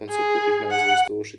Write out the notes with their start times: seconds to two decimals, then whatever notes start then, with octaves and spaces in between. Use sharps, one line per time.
0.10 G#4
0.71 F#5